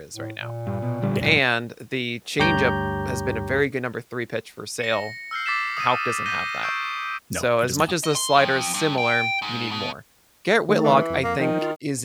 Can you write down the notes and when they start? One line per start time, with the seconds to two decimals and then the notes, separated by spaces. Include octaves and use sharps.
0.16 A2
0.39 A#2
0.67 G2
0.82 B2
1.02 A1 D3 G3
1.19 G#1 C#2 F#2 A#2
2.39 D2 G2 G4 C#5 A#5 G6
4.80 A#6 C#7
5.31 E6 F6 G6 C7
5.46 D6 E6 A6 B6 C7 E7
5.77 D#6 D#7
6.26 G6 A#6 B6 D#7 G7
6.62 C#6 E6 G6 C7 D7
8.04 D#5
8.15 C6
8.35 F2
8.74 G2
8.98 G5
9.42 G#2
9.71 B2
10.69 D#3 A3
10.84 E3
11.10 F2
11.23 A#3
11.40 D#3 F3 D#4
11.62 F4